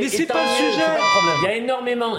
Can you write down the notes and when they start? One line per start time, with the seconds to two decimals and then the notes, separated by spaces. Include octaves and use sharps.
0.32 C5 G#5
0.98 B5 D6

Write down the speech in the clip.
Mais c'est pas le sujet. Il y a énormément.